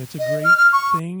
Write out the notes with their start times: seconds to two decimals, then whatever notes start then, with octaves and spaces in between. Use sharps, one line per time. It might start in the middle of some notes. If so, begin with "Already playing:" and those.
0.19 D#5
0.44 F6
0.57 F6
0.73 C#6